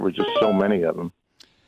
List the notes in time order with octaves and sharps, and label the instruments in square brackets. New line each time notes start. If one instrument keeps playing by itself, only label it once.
[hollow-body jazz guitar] G#4
A#4
D5
E5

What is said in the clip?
were just so many of them.